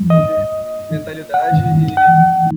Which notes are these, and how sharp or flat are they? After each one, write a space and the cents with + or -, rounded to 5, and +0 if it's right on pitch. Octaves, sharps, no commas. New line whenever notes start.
D#5 +10
F#5 -10
F#5 +40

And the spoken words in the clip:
de mentalidade e,